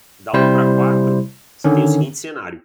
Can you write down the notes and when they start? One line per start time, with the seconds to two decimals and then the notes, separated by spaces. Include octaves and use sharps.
0.34 C3 G3 E4 C5
1.64 D3 D#3 C#4